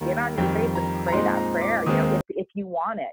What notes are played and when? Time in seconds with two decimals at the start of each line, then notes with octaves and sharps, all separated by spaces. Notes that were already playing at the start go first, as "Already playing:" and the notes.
Already playing: D#2 D#3 G3 A#3
0.38 F2 D#3 G3 G5
0.75 A#5
1.08 A#5
1.12 A#2 G#3 C4 D#4 C6
1.37 A#5
1.61 D6
1.86 D#2 D#3 G#3 C4 D#6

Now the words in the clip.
get on your face and pray that prayer, you know, if, if you want it,